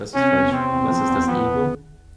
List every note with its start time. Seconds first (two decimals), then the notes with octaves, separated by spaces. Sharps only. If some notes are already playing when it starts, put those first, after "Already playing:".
0.15 C3 C#4
0.34 E2
0.52 C3 C4
0.71 E2
0.89 F3
1.09 E2
1.27 F3 B3
1.46 E2